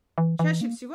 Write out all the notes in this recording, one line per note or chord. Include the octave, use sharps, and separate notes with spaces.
E3
E3
A#3